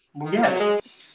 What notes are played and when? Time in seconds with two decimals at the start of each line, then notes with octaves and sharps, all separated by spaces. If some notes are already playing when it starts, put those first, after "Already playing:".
0.25 D#3
0.36 F3
0.42 G3
0.47 F#3
0.58 G#3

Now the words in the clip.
Well, yeah, Really.